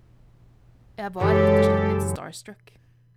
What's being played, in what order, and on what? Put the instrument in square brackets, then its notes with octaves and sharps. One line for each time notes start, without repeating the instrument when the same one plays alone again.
[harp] F#1 F#2 E3 [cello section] G#3 G4 A4